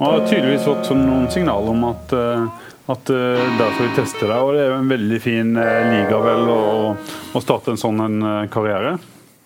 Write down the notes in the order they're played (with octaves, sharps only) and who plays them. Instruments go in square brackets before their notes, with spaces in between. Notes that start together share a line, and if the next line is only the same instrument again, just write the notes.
[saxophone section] F3 F#3 D#5 [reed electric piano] A3 C5
[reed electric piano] D#2
[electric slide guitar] C#4 E4 G4 [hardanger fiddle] D#4 F#4
[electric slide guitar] A4
[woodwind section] E2 D#3 [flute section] D5 F5 G6
[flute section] B4 D6
D#4